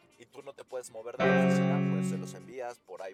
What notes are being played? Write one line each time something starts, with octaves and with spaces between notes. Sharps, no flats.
C#3 F#3 G4 C5 E5